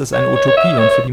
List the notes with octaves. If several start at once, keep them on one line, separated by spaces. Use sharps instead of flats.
C#5
C#5
C#5
E5
C#5
C#5